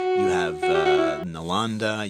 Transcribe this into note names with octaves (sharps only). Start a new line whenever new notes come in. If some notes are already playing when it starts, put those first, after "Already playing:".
Already playing: F#4
F#4
G4
F#4
E4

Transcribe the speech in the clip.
you have uh, Nalanda,